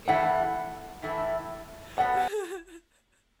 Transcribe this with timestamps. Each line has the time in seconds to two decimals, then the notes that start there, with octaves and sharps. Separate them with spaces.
0.08 A2 E3 A3 E4 F#5
1.02 A2 E3 A3 E4
1.97 B2 B3 F#4 A4 C#5 F#5